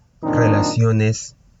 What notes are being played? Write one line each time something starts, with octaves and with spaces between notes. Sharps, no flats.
F#2 A#2 D#3 C4 D4 D#4